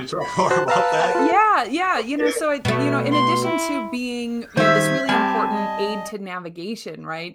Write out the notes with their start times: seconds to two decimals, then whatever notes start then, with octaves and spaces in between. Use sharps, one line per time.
0.21 B5
0.51 F#4 C5 A5 F#6
0.68 B4 F5 A5 A#5 E6
1.15 F4 A4
2.65 B2 A3
3.12 C6
3.44 E4
4.57 D#3 G3 C5 E5 G#6 B6
5.09 G3 C4 G4 G#5 A5
5.53 D#5